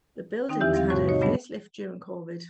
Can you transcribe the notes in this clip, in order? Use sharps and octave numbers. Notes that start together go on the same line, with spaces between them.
D#3 C4 D#4 G5
E2 D3 E4 G4 E5 G6
F3 G3 C4 F5
G#2 C3 A3 F#4 C#5 C#6
D#4 C#5 D#5
C#3 F#3 G3 A3 B3 D4